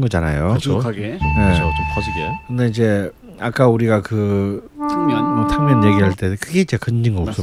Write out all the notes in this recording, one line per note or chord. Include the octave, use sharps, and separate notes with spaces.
D2 A5
D4
F3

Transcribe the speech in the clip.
거잖아요. 촉촉하게. 좀, 예. 그렇죠. 좀 퍼지게. 근데 이제 아까 우리가 그 특면. 어, 탕면 얘기할 때 그게 이제 건진국수.